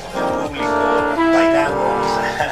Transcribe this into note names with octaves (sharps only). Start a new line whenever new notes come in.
D3 F3 G3 A#3 C4 D#4
D#2 A2 A3 A#3 D4
E4
A#2 D3 G3